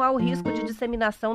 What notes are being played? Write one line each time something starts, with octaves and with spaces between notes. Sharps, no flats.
F3
A3 D#4 A#4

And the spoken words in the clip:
há o risco de disseminação